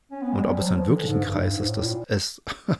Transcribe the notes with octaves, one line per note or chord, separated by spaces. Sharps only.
C#4
B3
G#3
G3
F3
F#3
F3
E3
D3
G#2
G2
G#2
A2
A#2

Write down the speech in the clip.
Und ob es dann wirklich ein Kreis ist, das es,